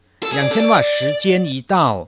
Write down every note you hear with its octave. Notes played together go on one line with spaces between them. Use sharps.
A4
G#4
D5
A4
D5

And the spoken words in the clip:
อย่างเช่นว่า时间一到